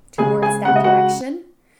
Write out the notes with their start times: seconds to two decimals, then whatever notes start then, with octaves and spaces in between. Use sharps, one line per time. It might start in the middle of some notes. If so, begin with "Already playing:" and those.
0.18 C#3 G#3 G#4 G#5
0.42 G#4 G#5
0.65 C#3 G#3 F#5
0.76 D#5
0.84 F#4 F#5